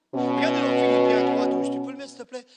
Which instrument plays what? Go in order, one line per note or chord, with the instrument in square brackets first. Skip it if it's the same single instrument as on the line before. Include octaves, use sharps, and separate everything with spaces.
[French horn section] B2 [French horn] C#4